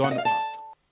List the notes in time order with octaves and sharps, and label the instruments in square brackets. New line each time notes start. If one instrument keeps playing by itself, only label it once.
[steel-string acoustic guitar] F#5
D#5
F5
A5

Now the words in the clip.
own path,